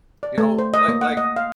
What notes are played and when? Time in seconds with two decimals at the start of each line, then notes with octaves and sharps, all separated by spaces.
0.23 D5
0.38 A3
0.59 C5
0.74 D#5
0.88 A#3
1.01 F#5
1.17 D#5
1.36 F5